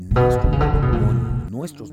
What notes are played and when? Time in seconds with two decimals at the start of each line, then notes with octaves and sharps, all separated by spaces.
0.11 A#2
0.16 B2
0.44 D3
0.52 C#3
0.60 D3
0.73 C#3
0.82 B2
0.92 A#2
1.02 B2
1.29 A#2